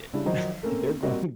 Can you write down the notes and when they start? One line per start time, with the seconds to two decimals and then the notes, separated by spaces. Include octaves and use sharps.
0.13 C#3 G3 D4 E4
0.25 D#3 F3 F#3 D#4 C5
0.63 A3 A#3 C4 C#4
1.03 G3 A#3 C4 F#4 D#5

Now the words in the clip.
it. They're going